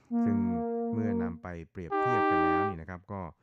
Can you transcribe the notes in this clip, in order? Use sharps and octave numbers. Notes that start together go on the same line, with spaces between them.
A#3
D#4 G4